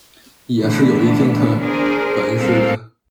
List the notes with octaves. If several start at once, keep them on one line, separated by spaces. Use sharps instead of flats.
D3 E3 A3 B3 D4
D4 G#4 A#4 C5
G3 A3 C4 A4 A#4 F5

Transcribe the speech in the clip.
也是有一定的本事的。